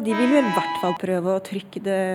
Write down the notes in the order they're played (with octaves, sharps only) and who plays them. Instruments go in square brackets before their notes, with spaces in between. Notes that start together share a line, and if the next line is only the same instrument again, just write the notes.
[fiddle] D#4 [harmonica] E4
[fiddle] G#5 B5